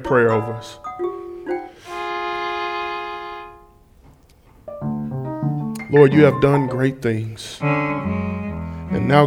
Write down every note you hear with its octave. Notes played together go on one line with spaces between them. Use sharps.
E4 C#5 D6
D5 F#5 G#5 B5 D#6 E6
D5
F#5 D#6
F4 G4
D#4 F4 C5 F#5 G5
F4 G#4
D5
D2
C3
D#4
D3
A3
C7
A6
F#2
C6
A5
C5
D3 C#4
F#2 G#3
E2
F#3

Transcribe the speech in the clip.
prayer over us. Lord, you have done great things. And now,